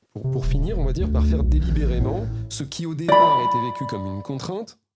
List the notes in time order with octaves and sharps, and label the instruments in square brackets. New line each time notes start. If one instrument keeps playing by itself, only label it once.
[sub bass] C3
D#1
E1
D2
B1
A1
A2
[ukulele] D5 B5